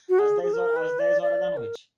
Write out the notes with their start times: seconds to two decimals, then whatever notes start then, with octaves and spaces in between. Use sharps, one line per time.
0.09 F#4
0.19 G#4
0.43 G#4
0.54 A#4
0.76 B4
0.99 D5
1.22 D5
1.57 A#4